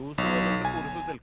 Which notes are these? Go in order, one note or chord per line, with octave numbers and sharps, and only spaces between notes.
B1
G#5